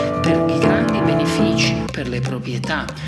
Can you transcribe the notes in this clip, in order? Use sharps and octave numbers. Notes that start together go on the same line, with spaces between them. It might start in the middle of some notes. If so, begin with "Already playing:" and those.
Already playing: G1 D5 D6
E3
D2
E3
A2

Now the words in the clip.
per i grandi benefici, per le proprietà,